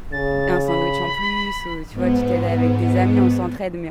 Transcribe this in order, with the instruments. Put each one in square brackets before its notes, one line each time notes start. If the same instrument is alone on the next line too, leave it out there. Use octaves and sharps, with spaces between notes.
[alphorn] C#3 [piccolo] A6
[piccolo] B5
[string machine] G#2 B3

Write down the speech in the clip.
un sandwich en plus, ou tu vois, tu t'aides avec des amis, on s'entraide, mais